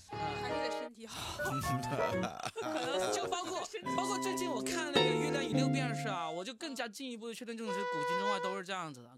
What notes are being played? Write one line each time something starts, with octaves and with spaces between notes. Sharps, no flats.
D1 G#4
D#4 A#4 D5
D5 F#6
E6
B2 F5 C#6 A6
A5
A#4 B4 C#5 E5
F#2 A2 F#3 C#5
D#4
E3
F#3
G#2
F#2
C3 B5
F4
D#2 D#3 F4 F#4 A4 B4 A#5
D3 C4 F5
B4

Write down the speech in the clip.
啊、还是得身体好，可能就包括包括最近我看那个《月亮与六便士》啊，我就更加进一步的确定这种是古今中外都是这样子的。